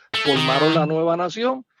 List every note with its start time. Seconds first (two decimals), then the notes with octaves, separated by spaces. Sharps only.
0.14 A3
0.25 C#4
0.36 D#3